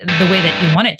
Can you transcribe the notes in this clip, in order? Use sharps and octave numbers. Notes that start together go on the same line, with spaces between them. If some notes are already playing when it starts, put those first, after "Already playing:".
G2 A3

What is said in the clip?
the way that you want it